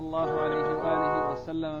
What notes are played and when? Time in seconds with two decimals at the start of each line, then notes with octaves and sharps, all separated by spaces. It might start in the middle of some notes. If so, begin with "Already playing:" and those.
0.18 D#3 A#3 D4 F#4
0.76 B2 G#3 D#4 F#4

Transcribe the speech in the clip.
الله عليه وآله وسلم